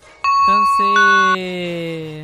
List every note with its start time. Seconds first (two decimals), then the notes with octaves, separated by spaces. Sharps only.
0.24 C#6
0.96 F#6